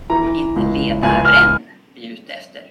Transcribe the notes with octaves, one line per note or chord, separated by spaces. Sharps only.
E3 A#5
C#2
C#2 G#5
F6